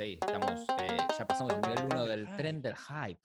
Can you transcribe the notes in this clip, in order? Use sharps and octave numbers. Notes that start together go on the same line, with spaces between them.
F#3
G#3
C4
A#3
C4
F#3
A#3
C4
D#4
C4
G#3
F#3
F3
D#3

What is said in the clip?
ahí estamos, eh, ya pasamos el nivel el 1 tren del del tren del hype.